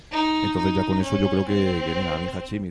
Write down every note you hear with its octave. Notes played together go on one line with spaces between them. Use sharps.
D#4
D#4
C#4
C4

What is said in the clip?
Entonces ya con eso yo creo que, que mira, Ami Hachimi.